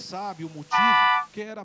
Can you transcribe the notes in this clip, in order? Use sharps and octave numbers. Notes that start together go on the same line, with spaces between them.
F#5 A5 B5 D6